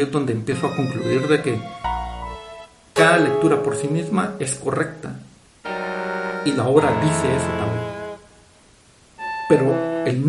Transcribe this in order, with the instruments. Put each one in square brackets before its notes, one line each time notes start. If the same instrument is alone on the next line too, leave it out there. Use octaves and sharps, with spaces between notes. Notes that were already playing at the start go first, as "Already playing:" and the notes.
[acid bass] F3 [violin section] D#6 A#6
[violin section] C5 B6
F5 C#6
[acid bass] A#1 [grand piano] F#5 A#5 B5
[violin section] A4 E5 [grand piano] B5
[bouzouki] G#4 C#5 D#5 E5
[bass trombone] F#3 [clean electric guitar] G3 D#4 G4 [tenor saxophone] A#4
[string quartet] F2 E4 [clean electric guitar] F3 A#5 [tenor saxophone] G#3 [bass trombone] A3
[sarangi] A5
E3